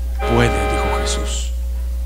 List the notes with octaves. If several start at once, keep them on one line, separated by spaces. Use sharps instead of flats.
A#2 F#3 G#3 G5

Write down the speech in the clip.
puedes, dijo Jesús.